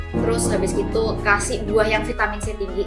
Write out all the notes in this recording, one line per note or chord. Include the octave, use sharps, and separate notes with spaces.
A#1 A#2 F3 A#3 D#4
G#1 G#2 F3 A#3 C#4
F#2 D#3 G#3
A#1 A#2 F3
F#2 C#3 F#3
C2 A#2 G#3 D#4
D#3 A#3 D#4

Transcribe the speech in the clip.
terus habis gitu kasih buah yang vitamin C tinggi.